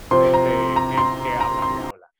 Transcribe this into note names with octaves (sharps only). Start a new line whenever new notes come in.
C3 F3 C4 C6
A#5
A#5
C6
A#5
C6